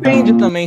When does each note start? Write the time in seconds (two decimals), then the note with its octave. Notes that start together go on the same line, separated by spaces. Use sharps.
0.05 C3
0.13 A#2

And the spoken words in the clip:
depende também.